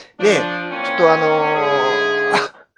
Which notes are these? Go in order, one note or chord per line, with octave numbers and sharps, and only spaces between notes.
F3 D4
E3 A#3 C4 C#4
G#2 D3 G#3 E4 G#4